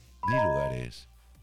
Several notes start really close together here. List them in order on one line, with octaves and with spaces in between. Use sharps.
B5 G#6 D#5 A#5